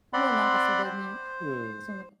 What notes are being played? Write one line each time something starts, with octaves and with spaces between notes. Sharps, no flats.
C4 D5 F#5 B5 C6
C5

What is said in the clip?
のなんかそれにうん。その